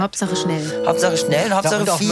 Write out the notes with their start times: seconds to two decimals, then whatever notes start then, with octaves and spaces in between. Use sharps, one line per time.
0.25 B2 D#3 F#3
0.66 A2 D#4 B4 F#6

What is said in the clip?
Hauptsache schnell. Hauptsache schnell und Hauptsache ja, und auch viel.